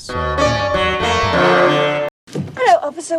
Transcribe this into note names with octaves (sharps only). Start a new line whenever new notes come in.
B2
C#4 D5
F#3
A3 A#3
F2 A#2 D3
D3